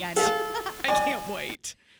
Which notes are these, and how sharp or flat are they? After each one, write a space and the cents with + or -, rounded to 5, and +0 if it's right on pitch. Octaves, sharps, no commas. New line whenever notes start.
A4 -25 F5 +0
D5 +40 G#5 +0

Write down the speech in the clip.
Yeah, I know. I can't wait.